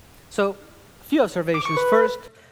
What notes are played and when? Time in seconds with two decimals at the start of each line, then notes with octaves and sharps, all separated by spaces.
1.54 D6
1.66 C#6
1.77 B4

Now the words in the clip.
So, a few observations. First,